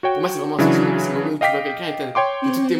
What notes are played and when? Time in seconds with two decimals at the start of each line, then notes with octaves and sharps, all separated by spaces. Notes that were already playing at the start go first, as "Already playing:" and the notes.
0.03 F#4 C#5 G5
0.58 C#3 E3 F#3 D4 E4 F#4
1.41 D#5 F5 G5 D6 B6
2.15 C#5 G5 C6 D6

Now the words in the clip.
Pour moi, c'est vraiment un sentiment que c'est le moment où tu vois quelqu'un et t'as toutes tes mm.